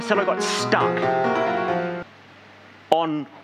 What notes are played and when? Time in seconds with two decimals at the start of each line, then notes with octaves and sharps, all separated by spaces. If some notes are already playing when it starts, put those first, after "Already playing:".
Already playing: A#3
0.14 F#3
0.37 G#3
0.59 B2
0.80 F3 G#4
1.02 C3 G4
1.24 A#3 F#4
1.35 E4
1.46 F#3 F4
1.57 F#4
1.68 F3 F4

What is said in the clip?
said I got stuck on